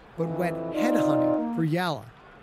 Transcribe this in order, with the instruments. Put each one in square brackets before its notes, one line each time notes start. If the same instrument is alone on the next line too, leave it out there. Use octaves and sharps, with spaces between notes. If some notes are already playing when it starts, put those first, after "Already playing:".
[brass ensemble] F2 E3
[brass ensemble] C4 F4 D5 [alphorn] D#4
[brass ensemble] A#3